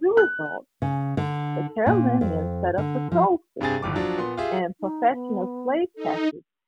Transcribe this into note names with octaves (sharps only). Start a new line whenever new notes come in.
F#6
C#3
D3
A#2
F2
D3
F3
G2 C3 G4 G#4 G#5 A6
D1 G1 D#2 D6
F3 F#3 D4
A#2 B3 C6
F4 G4 G#4 E5
D#4
B3
D#4 A4